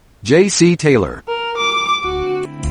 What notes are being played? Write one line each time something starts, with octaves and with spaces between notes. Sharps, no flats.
A#4
D6
F#4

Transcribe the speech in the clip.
J.C. Taylor.